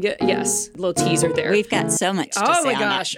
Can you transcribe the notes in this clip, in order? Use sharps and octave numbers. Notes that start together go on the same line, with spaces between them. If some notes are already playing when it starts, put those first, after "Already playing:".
B2 G3 A#3 G#4
D3 F3 A#3
B4
A#4
C#3 E3 A3